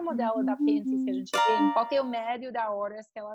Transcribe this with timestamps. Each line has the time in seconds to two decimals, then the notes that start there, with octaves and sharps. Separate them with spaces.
0.10 A#3
0.35 C4
0.59 D4
0.84 C4
1.33 D5 F5 A#5
1.45 A4
1.58 D4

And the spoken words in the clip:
modelo da Pinterest que a gente tem, qual é o médio da horas que ela